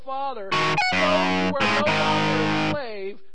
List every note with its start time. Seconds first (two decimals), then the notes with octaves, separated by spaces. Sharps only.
0.52 D#3 F#4
0.78 F#5 G#5
0.92 F#2
1.61 A2 G#3
1.87 G#2 D#3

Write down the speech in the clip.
Father, so you are no longer a slave,